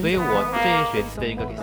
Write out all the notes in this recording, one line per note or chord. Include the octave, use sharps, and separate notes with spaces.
B3
A#3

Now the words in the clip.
所以我这一学期的一个